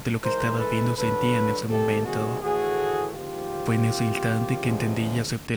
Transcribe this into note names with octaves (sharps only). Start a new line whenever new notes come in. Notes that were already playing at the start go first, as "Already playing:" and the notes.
G#2 E3 G#3 A#4 C5
A4 B4
G2 D3 F#3 A4 B4
C3 D#3 G3 A#3 G4 A4
F#4 G#4
A2 E3 A3 F#4 G#4
G#2 F3 A#3 F4 G4
C3 F3 A#3
E2 C#3 F3 G#3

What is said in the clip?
de lo que estaba viendo sentía en ese momento. Fue en ese instante que entendí y acepté